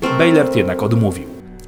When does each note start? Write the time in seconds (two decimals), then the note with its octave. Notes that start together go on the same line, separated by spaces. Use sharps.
0.02 A3 C4 A4 A#4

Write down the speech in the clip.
Baylert jednak odmówił